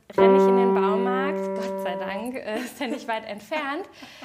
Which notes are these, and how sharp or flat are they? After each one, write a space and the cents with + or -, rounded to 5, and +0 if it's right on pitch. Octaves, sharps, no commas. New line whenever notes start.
G3 -25